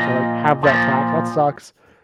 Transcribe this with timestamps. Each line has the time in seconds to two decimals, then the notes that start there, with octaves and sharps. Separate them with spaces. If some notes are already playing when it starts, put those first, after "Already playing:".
Already playing: A#2 F3 D#5
0.63 A#2 F3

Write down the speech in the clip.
to like have that talk. That sucks.